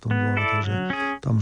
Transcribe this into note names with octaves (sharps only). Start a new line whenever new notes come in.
B3
E4 A4 D5
F#3
C#4 G#4